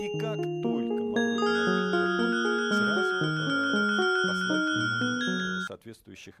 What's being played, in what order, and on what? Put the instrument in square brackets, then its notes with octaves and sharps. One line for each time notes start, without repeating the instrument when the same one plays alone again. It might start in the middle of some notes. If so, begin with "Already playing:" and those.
Already playing: [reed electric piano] G#4 [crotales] F7
[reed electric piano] D#3
F4
A#3
G#4
[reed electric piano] A#3 [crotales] G#6
[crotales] D#6
[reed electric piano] G#4 [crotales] F6
[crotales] F#6
[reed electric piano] F#3
[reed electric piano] F4 [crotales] F6
[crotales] F#6
[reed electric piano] A#3 [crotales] F6
[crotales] F#6
[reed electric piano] G#4 [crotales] F6
[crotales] F#6
[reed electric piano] G#3 [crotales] F6
[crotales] F#6
[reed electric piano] F#4 [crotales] F6
[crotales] F#6
[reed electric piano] D#3 [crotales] F6
[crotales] F#6
[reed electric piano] C#4 [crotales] F6
[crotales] F#6
[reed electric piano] G#3 [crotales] F6
[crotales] F#6
[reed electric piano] F#4 [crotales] F6
[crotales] F#6
[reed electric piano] F#3 [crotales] F6
[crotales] F#6
[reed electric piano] D#4 [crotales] F6
[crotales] F#6
[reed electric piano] A#2 [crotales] F6
[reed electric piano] B3 [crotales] F#6
[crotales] G#6
[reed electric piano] F#3
[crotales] G#6